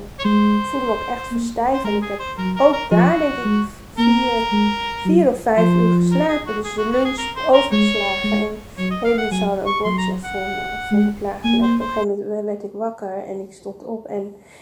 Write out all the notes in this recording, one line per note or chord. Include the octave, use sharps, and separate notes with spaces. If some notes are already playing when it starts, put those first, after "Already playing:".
C#5
G#3 C5
A#3
C5
G#3 A#4
G#4
C5
F#3 A#4
A#4
A#4
F3 F#4
G#3
A#3 A#4
G#3
F#3
F3 C5
A#4
G#4
F#4
G#4
F#4
F#4
G#4
A#4
C5
A#4
G#3 C#5
G#3
F#3 C#5
D#5
F5
F#5
F#3 G#5
C#6
F#3 C6
A#5
F#5
G#3
A#3 G#5
C5
C5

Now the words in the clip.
ik voelde me ook echt verstijven. En ik heb ook daar, denk ik, vier, vier of vijf uur geslapen. Dus de lunch overgeslagen. En heel lief, ze hadden een bordje voor me, voor me klaargelegd. Op een gegeven moment werd ik wakker en ik stond op en